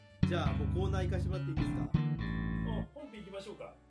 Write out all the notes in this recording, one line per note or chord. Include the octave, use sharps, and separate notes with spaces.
F#2 D3 F#3
D2 G2 C3
C#3
D#1 A1 C3 D4
D3 E3 A3 A#3
A1 G2